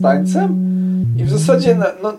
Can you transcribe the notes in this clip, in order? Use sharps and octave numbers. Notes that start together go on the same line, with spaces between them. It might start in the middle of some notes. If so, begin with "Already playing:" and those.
Already playing: F#3
A#2
B2
C#3
D#3
F3
F3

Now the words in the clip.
tańcem i w zasadzie no,